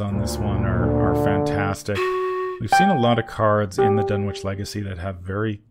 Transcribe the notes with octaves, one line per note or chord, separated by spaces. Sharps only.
D2 A#2
D3
F#4
G5
G4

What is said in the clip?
on this one are are fantastic. We've seen a lot of cards in the Dunwich Legacy that have very